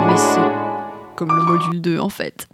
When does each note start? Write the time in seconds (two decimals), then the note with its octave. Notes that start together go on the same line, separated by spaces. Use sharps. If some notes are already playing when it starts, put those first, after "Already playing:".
Already playing: A2 G#3 D4 F#4 G#5 A5
0.09 B5
1.29 D6
1.47 C#6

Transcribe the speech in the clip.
Mais c'est comme le module 2, en fait.